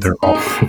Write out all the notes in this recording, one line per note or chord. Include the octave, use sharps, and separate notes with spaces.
D#4
G#4
G#4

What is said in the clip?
they're all